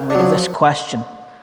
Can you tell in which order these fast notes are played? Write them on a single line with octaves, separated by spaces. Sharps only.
D4 F#3 F3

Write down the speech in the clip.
And we'd have this question.